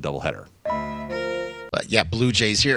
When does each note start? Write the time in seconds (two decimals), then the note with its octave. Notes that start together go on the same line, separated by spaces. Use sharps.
0.65 D2 D#5 E5 B5
1.10 F3 A#4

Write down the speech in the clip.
doubleheader. But yeah, Blue Jays here.